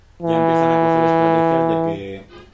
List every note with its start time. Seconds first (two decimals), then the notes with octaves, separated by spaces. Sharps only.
0.23 E3